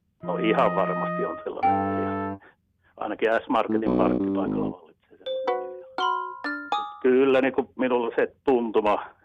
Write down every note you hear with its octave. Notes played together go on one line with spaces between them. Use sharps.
F3 D#5
G2 A4 F5 G5
A2
B1
G2
G#1
C5
F#4 B4
F#4 B5 C6 F6
D4 F6 A6
G#5 D6 D#6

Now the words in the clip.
No ihan varmasti on sellainen mieliala. Ainakin S-Marketin parkkipaikalla vallitsee sellainen mieliala. Mutta kyllä niin kuin minulla se tuntuma